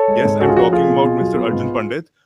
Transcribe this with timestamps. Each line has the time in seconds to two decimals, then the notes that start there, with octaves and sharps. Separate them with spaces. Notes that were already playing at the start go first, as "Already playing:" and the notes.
Already playing: A4 C#5
0.08 G#3
0.25 G#2
0.40 C#4 F#4 A4
0.48 F4 G#4
0.57 F3 F#4
0.72 A3 F4 G#4
0.88 B2
1.05 B2
1.21 F#3
1.36 B3
1.53 G#2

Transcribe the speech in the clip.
Yes, I'm talking about Mr. Arjun Pandit.